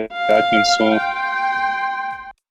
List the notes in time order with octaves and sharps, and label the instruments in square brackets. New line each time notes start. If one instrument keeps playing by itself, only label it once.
[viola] F5
G5 C6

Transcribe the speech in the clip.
пятницу,